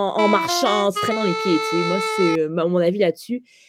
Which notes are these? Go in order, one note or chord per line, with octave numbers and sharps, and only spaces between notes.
E4
F4
F#4
G#4
A4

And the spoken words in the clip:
en marchant, en se traînant les pieds. tu sais. Moi, c'est mon mon avis là-dessus.